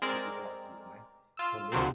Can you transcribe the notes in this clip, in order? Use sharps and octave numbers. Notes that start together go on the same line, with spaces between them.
G#3 C4 A#4 D5
F4 E6
D2 D3 D#3 F3 F#3 C4